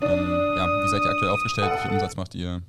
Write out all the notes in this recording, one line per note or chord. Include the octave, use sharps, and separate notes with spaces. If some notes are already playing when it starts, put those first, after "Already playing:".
D4 D#6
A4 F#5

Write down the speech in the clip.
Ähm, ja, wie seid ihr aktuell aufgestellt? Wie viel Umsatz macht ihr?